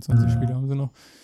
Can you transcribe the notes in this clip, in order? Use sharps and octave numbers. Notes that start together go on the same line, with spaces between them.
A#2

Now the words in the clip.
20 Ja. Spiele haben sie noch.